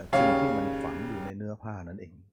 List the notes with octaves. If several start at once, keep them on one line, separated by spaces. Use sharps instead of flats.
D#2 C#3 G3 C#4 C#5 F5